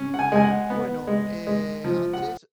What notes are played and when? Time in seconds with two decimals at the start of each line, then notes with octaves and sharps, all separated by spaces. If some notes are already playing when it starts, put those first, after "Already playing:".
Already playing: C#4
0.14 F#5
0.19 G#5
0.32 G#3 G#5
0.44 F#5
0.70 B3
1.07 G#3
1.47 G#3
1.84 F3
2.13 F#5